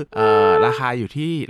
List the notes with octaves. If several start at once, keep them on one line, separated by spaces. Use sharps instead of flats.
A4